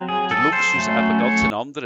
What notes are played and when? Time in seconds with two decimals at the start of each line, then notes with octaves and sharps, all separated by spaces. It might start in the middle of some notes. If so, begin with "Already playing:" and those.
Already playing: F#3 C4
0.08 G#4
0.31 A4
0.53 C5
0.76 F#3 A3 C#4
1.20 C#5